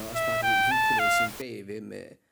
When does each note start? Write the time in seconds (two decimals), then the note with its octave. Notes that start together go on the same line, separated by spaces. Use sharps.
0.15 E5
0.43 G5
0.71 A5
0.99 F5